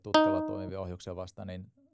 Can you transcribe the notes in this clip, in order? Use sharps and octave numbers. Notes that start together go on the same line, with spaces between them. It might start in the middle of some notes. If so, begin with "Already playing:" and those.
D#4